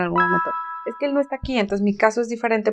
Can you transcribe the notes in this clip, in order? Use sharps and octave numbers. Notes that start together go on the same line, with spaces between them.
B5 E6 G#6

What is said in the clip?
algún momento. Es que él no está aquí, entonces mi caso es diferente